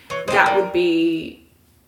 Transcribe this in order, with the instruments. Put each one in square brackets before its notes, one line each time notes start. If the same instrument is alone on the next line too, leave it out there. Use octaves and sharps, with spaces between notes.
[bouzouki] E3 [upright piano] C#5
[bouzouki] G#3 E4 G4 [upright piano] C5
[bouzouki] G3 [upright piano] A#4